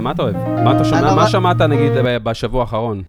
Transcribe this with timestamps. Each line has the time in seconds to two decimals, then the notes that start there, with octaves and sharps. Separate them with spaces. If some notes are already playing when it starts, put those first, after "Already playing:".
Already playing: D#3 F3
0.11 F3
0.33 A#2 C4
0.46 D#4
0.56 A#2 F4
0.69 D#4
0.80 A#1
1.04 A#2
1.27 A#2
1.49 A#2
1.73 A#3 C4